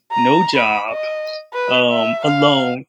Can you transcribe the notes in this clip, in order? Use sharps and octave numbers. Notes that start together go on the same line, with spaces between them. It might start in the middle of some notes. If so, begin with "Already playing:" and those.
A#5
B5
D#5
B4
E5
F5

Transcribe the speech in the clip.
no job, um, a loan,